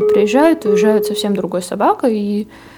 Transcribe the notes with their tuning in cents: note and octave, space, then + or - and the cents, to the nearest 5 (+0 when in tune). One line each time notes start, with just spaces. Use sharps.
G#4 +30
G#4 +20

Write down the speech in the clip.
приезжают, уезжают совсем другой собакой, и